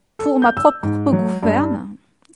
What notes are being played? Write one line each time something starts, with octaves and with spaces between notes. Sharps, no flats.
A4
G6
E6
G#2
F#3
G2